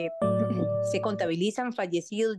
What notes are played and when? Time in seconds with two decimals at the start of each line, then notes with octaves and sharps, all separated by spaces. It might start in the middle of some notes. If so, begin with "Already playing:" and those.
Already playing: E5
0.22 A2 F#3 A3 D5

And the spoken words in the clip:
se contabilizan fallecidos.